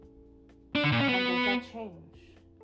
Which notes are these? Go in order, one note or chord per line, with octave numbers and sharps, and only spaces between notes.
D4
D3
A#2
C#4
B3